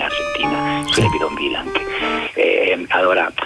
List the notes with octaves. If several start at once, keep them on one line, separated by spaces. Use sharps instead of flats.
D5 D#6
D3 G#5 C#6
C6
A#5
G4
A#3 D#4 A4